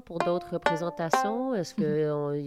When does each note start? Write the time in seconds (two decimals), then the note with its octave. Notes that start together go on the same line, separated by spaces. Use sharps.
0.20 F4
0.66 D4
1.13 C4